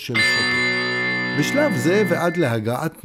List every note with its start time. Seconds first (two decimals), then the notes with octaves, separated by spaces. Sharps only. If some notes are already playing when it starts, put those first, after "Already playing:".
0.16 B2 F#3 A6 C7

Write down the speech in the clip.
של שקט. בשלב זה ועד להגעת